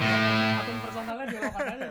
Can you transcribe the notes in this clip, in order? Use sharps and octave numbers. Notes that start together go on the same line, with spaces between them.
A2